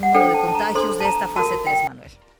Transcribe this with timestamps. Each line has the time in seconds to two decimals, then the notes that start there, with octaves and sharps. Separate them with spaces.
0.03 F#5
0.14 D4 A4 C5 G5
0.34 A5
0.48 A5
0.55 A#5
0.75 D4 A4 C5 C6
1.00 A5
1.05 A#5
1.36 F#4 A#4 A5
1.67 G5